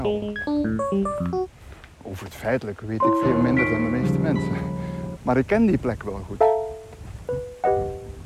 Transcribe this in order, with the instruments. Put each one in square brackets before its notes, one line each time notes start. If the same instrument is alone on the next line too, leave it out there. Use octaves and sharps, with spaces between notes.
[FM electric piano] G#3
G#3
G#6
D4
A2
C#5
G3
D5
F2
F#4
[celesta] E4 C#5 C6
[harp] A#1 D#2 G#3
[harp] F4 C#6 [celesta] B6 D7
[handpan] C#3 F3 G3
[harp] B5
[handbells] A4 E5 F5 A5 A#5
B4
G4 B4 D#5 F#5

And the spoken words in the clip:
al. Over het feitelijk weet ik veel minder dan de meeste mensen. Maar ik ken die plek wel goed.